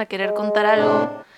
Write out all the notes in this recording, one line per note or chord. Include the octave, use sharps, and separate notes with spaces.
G#3
A2 C3 D4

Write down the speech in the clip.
a querer contar algo,